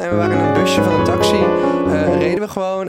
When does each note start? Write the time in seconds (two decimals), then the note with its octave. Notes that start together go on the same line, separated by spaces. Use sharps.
0.12 G#2
0.23 F#4
0.34 C#4 G#4
0.44 D5
0.55 F#3 C#5
0.77 G#2 B4
0.91 B4
0.98 F2 C#5
1.21 G#3 B4
1.41 F3 D4
1.63 C#4
1.86 F#2
2.07 F3